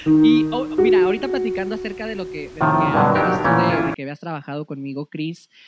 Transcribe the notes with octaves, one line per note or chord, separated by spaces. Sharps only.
D#3
F#4
A2 C3 D#3 F3
G2 B2 D3 F#3
F#3 D4 D#4 G4 A#4
A#2 E3 A3 C#4
E4 F4